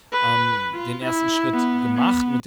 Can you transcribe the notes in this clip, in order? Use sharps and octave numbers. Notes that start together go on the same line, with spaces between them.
B4
F4
E4
B3
B3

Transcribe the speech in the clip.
ähm, den ersten Schritt gemacht mit